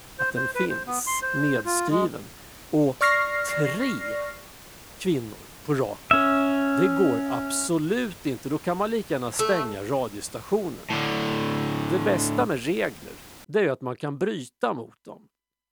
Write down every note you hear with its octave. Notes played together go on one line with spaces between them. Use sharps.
C5
C5
B4
C5
B3
C6
C5
F4
G#3
D5 C#6 F6 A#6 C7
C#4 E5
A3
A2 D3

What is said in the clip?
att den finns nedskriven. Och tre kvinnor på raken, det går absolut inte. Då kan man lika gärna stänga radiostationen. Det bästa med regler, det är att man kan bryta mot dem.